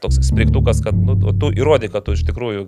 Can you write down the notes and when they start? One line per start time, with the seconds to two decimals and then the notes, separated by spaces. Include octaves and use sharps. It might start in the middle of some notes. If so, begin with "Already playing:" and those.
0.07 C2
0.32 C#2 G#2 D3 A3
0.91 F1 G2 F3
2.07 D#1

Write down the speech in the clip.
toks spriktukas, kad, nu, tu įrodyk, kad tu iš tikrųjų